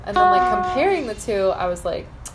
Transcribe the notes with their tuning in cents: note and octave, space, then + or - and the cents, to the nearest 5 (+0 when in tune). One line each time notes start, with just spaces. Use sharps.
F#4 -25